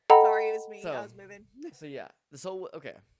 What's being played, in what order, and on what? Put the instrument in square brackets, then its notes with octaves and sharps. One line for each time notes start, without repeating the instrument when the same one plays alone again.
[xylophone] A4 D#5 F#5 G5 A#5 B5